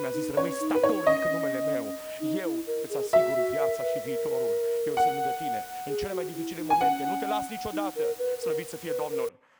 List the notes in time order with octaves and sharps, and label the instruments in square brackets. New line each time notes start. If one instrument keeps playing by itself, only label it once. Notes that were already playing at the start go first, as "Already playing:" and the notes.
Already playing: [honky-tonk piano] B4
[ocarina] D#4
[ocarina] C#4 [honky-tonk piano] C#5
[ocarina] D#4
[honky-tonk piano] B4
[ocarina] D#4 [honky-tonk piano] C#5
[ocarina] C#4 [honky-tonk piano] D#5
[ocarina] C#4
D#4
E4
A#4
G#4
[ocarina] F#4 [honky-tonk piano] E5
[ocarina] F#4
A#4
B4
A#4
[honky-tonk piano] F#5
[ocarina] G#4
F#4
E4
D#4
[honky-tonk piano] G#5
[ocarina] C#4 [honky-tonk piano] F#5
[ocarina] D#4
A#4
B4
A#4
B4
A#4